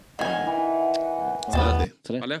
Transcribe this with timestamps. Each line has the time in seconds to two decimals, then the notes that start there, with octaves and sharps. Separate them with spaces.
0.19 D#3 F#5 G#5
0.47 E3
1.53 D#2 B3 G5 A5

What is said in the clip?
eh, det?